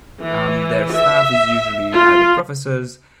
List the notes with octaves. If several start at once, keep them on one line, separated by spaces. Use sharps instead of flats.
E3
E5
F4